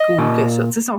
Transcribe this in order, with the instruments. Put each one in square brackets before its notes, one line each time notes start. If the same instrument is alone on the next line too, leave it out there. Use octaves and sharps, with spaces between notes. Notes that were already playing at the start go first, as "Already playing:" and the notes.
Already playing: [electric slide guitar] D#5
A#2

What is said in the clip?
cool que ça. Tu sais, ils sont